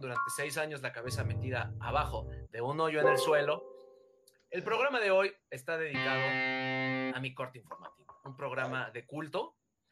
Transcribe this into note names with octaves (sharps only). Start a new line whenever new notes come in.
C6 C#6 F6
F#1 A2
C2
G4 G#4 B4 C5
C4 G4